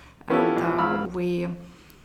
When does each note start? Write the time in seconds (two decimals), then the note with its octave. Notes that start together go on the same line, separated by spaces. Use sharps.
0.30 B3 C#4 E4 F4 G4 A4
0.56 A#1
0.78 G#2 F5 B5 E6 F6